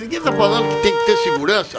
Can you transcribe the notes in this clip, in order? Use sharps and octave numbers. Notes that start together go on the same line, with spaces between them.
D3 G3 A#4